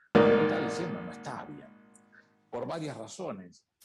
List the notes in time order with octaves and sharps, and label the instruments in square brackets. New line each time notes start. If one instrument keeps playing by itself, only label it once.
[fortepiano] G#1 A#2 A#3 D#4 A#4 D5